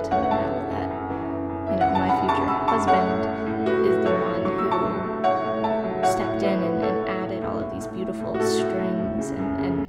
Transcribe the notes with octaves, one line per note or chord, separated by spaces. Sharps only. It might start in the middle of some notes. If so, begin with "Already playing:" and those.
Already playing: F#2 E3 A4 B4 E5
A3 C#5 F#5
F#5
E3 E5 A5
E3
F#2
F#2
E3
F#2
F#2
E3 E5
F#5
F#2
A5
F#2 F#5 B5
F#2 A5 C#6
F#2 B5 E6
F#2 A5 C#6
A3 C#5 F#5
A2
A3
A2
A3 F#4 B4
A2
F#3 A4 C#5
A2
F#3 C#6
E6
A2
A5 C#6
F#3
A3
A2 C#5 F#5
A2
A3 E5 A5
F#3
A2 C#5 F#5
A2
E3 B4 E5
A2
A2 A4 C#5
A2
A2
A2
A2
A2
A2
A2
F#4
A2 A4
A2
A2
A2
C#3
F#2
C#3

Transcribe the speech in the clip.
to me now that, you know, my future husband is the one who stepped in and, and added all of these beautiful strings and, and,